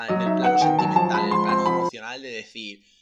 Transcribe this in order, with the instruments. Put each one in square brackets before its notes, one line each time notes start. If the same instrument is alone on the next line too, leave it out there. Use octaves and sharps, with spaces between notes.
[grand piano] F#3 [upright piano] D#5
[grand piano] D#4 [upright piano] E5
[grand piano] B3 [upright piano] F#5
[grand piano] D#3 [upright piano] G5
[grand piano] F#3 [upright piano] A5
[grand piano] F3 [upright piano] A5
[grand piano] G#3 [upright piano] B5
[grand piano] F3 [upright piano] C6
[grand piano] C4 [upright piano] C6
[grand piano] F3 [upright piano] B5